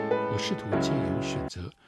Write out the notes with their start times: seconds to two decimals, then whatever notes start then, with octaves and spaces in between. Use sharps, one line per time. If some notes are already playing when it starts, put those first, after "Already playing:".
Already playing: A2 G#3 C#4 A4
0.11 B4
0.72 C#2 C#3 F#3 C#4 E4